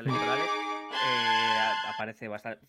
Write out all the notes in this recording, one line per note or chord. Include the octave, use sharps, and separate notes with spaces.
D#4 G#4 D6
A5 C6 F#6 G#6